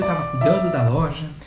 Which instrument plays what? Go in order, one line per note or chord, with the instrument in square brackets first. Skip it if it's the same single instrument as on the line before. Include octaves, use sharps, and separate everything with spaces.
[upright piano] D5
E5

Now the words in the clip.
estava cuidando da loja